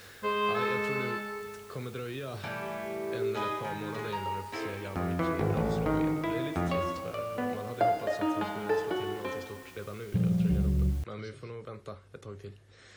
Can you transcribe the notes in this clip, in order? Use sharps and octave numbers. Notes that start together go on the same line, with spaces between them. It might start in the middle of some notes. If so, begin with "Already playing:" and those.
G#3 C5
A4
E3 G3 A3 G4
D#4 G#4 B4 D#5
D#3
G#3 G#4
A#5
C4 E4 G#4 A4
F2
E3
G#1
A1
D#3
E4
F2
C#5
D5
B3
F5
D#5
D#4
G#3
A4
F#4
C4
A#2 F3 G3
C#2 F#3